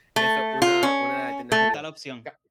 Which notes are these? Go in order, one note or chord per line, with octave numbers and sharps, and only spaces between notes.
A3
F4
C#4
A3